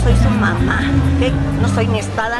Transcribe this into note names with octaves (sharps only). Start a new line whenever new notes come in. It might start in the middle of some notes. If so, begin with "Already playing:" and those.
Already playing: A#1
G3
A#3
G#2 G#3
A#3
E1 C4
C#4
E2 C3
C#4
G1
G2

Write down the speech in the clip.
Soy su mamá, ¿ok? No soy ni espada